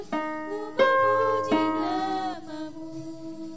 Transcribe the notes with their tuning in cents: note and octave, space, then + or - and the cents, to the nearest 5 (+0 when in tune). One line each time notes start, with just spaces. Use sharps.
D#4 -10
C5 +30
D#4 +25